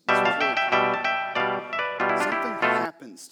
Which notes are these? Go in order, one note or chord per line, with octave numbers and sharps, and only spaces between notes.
B2 G3 E5 G5
F5 A5
E5 G5
E5 G5
B2 G3 E5 G5
A5
E5 G5
B2 G3 D5 F5
E5
B4 D5
B2 G3 F4
E4
D4 F4
E4 G4
B2 A3 F4 A4